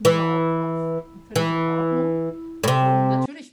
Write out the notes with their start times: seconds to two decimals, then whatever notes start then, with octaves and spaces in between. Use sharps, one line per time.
0.05 E3
1.36 E3
2.63 A2
2.68 C3